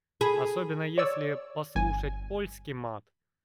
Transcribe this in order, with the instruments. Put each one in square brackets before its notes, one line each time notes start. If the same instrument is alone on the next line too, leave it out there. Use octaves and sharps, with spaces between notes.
[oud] G#4 [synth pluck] B5
[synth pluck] C#5 D5 E6
G1 G#5